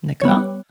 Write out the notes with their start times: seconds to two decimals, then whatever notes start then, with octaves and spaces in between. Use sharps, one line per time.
0.22 C#5
0.25 B3
0.29 G3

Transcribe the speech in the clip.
D'accord.